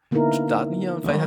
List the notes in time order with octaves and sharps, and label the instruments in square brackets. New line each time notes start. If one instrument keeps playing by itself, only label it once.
[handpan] D3 A#3 B3 D#4 E4 A#4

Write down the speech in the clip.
Starten hier und vielleicht Ja.